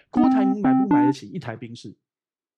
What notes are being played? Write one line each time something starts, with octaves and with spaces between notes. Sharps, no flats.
B3
C4
C4
D4